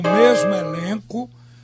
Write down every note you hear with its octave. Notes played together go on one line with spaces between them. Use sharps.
D#4 G#4 C5 D5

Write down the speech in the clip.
o mesmo elenco,